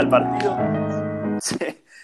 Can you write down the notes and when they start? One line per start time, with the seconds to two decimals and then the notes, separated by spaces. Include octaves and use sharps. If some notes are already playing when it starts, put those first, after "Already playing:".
Already playing: C#2 B2 F#3 C#4 E4
0.19 F#5
0.25 G#5
0.35 G#5
0.46 F#5
0.57 G#2 D#3 A3 D#4 E5
0.74 D#5
0.90 D#5
1.23 G#3 B3 D#4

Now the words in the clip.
el partido, se,